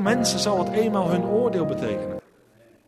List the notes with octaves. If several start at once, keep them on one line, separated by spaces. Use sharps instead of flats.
F2 C3 G3 C4 F5
D#5
D#5
D#5
A#2 G3 A#3 F5
D#5
C5
D#5
A#2 G3 A#3 F5
D#5
D#5
F2 D#3 G3 A#3 D#5
C5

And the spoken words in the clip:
mensen zal het eenmaal hun oordeel betekenen.